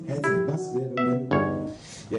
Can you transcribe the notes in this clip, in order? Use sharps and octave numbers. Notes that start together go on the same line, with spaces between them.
E4 G4
F#4
B3 E5
G1 E2 D#4 C#5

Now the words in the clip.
hätte, was wäre wenn? Ja,